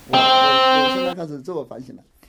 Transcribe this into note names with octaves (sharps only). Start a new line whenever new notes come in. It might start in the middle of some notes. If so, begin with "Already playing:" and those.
C4